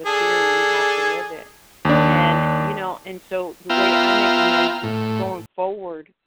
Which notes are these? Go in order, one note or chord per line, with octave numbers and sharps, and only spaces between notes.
D4 G#4 A4
D#2 D4
B3 F4 E5 F5 G5 A#5
A2